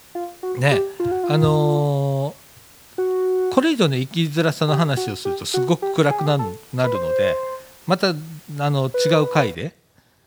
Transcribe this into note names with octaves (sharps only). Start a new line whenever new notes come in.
F4
F#4
G4
F4
F#4
F4
F#4
G4
F#4
G4
F#4
G4
G#4
G4
G#4
A4
B4
C5
B4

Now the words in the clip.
い。ね、あのーこれ以上ね生きづらさの話をするとすごく暗くなるので、またあの違う回で